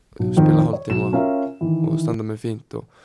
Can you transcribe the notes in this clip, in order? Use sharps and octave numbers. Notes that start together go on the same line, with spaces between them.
B1
F2 D#3 C4
C#5
B1 E7
C#4 F4 A#4 E5 F5 A#5
D#3 E3